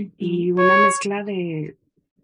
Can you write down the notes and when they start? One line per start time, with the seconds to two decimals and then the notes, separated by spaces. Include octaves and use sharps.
0.58 C#5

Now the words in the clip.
y una mezcla de,